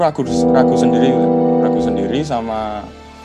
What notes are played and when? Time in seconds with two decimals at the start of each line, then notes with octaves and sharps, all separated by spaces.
0.24 E3 G3 A#3 B3